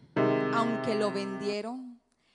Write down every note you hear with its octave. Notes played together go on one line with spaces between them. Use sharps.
C3 D#3 G#3